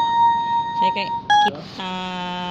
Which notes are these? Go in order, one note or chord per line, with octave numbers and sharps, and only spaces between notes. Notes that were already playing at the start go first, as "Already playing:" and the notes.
Already playing: A#5
G#5